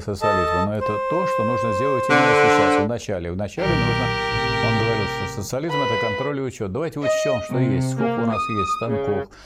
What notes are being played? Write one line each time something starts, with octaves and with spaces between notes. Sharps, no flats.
A4 D#5 A5
C5
D3
B1 A#2 D#3 G4 A#4
A1 A2 C3
B4 B5
D#5
C3
A#3
D#6
C#3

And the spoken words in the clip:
социализма, но это то, что нужно сделать именно сейчас, в начале. В начале нужно, он говорил, что социализм– это контроль и учет. Давайте учтем, что есть, сколько у нас есть станков,